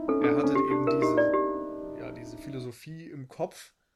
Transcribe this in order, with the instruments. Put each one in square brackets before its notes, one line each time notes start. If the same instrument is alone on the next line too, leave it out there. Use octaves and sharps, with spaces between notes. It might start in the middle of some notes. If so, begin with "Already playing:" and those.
Already playing: [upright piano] D#4 E4
[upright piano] C#4 [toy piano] A4
[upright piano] D4
[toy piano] A4
[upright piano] D4
[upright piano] C#4 [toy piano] A4
[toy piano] G4
[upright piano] D4 [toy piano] G4
[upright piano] E4 [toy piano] A#4
[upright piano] D#4 [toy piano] G4
[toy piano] D5
G4